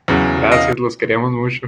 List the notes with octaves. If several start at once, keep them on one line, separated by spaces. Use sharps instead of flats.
E2 C#3 F#3
D#5 F5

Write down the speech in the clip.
gracias, los queremos mucho.